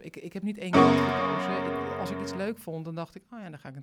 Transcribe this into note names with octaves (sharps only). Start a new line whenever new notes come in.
F#2 C#3 A#3 B3 C#6